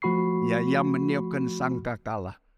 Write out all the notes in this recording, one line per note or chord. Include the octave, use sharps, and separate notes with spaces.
F3 A3 F#4 B5 C#6 C7